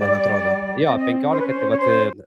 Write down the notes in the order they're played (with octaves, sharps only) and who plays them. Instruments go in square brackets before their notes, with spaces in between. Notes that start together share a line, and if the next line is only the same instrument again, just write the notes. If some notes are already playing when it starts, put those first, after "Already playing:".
Already playing: [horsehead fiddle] G3 [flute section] D5
[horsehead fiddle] C4 [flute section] D#5
[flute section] D#5
[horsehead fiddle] C#4 [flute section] C5
[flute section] B4
C5
C#5
C5